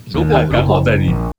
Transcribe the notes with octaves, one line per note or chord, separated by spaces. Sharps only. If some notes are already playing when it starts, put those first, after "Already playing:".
D#2
F#1
A#1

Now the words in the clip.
如果刚好在你